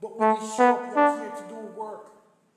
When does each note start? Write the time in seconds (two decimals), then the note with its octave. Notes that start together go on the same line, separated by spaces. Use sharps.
0.21 A3
0.59 B3
0.96 D4